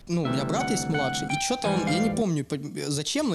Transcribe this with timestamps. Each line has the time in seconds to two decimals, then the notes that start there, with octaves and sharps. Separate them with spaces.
0.24 D2 C3 E3 G3 E5
0.60 F#5
0.94 F#5
1.30 G5
1.64 G#2 E3 G3 G#5
1.87 F5